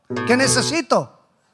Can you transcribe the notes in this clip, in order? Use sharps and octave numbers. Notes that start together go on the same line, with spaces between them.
B2
A2
B3
B2
A4